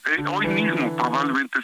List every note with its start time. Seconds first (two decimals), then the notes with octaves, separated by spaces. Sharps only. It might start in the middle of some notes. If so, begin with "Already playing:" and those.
0.18 D3
0.44 E3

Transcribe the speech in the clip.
eh, hoy mismo probablemente